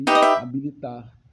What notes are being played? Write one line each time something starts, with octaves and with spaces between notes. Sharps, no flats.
D#4 G4 B4 E5
D#5
E5